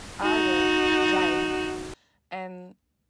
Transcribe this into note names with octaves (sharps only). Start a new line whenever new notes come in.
D#4 F#4